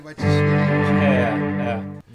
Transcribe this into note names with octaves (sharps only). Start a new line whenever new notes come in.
G2 D3